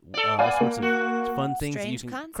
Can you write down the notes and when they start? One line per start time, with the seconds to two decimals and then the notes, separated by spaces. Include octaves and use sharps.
0.14 A4 D5
0.39 B3 D5 F5 G#5
0.61 A#3
0.82 F#4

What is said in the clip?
uh, all sorts of fun things that you Strange can concepts.